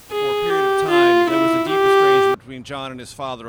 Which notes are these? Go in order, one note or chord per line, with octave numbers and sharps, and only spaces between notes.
G#4
G4
F4
E4
G4